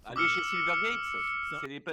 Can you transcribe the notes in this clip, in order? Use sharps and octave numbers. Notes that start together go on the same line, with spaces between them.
D6 E6 F6 C#7